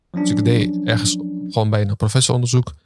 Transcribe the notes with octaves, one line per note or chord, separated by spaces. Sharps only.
F3 F#3 C#4 D4